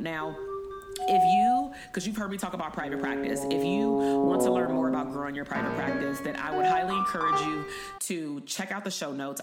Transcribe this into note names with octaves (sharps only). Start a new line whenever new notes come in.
G4
D6
G4
F#5
C#3
C#3
B2
C3
A#1
C#4
F#4
D6
D6
G4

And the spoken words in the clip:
Now, if you, because you've heard me talk about private practice, if you want to learn more about growing your private practice, then I would highly encourage you to check out the show notes.